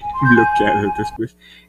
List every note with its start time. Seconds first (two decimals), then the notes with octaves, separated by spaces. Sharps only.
0.02 G#5
0.13 C6
0.24 G6
0.36 G#5